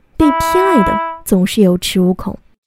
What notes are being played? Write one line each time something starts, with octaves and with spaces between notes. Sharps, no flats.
E4